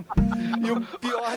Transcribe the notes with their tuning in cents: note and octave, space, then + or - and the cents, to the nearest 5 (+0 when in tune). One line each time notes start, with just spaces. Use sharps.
A#3 -15